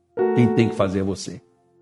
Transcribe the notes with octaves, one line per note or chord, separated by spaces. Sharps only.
A3 F#4 A#4